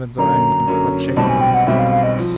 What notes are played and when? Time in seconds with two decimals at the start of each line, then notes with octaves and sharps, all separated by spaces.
0.17 F#2 D3 F#3 A#3 C#4 A#5
0.68 F#2 D3 F#3 A#3 C#4
1.16 B1 B2 G3 C4 A5
1.29 G#5
1.41 G5
1.54 F#5
1.67 B1 B2 G3 C4 E5
1.79 F5
1.91 F5
2.03 D#5
2.18 F3